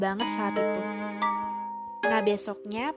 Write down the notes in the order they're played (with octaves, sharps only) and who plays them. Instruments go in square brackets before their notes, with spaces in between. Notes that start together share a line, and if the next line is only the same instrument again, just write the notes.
[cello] G#3 [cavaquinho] D#4 B5 [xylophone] F#7
[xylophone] A4 D#5
[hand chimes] A#5 [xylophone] D6 B6
[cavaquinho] G#4 G#5 [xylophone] D5 G#6